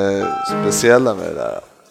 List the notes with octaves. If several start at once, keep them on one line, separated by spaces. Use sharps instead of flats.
G5 E6
D#3 G#3